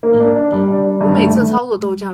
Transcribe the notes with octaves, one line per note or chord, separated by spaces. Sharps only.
A#3
D4
D4
G3
D4
G3
G2
A3
A3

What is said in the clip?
嗯嗯我每次操作都是这样。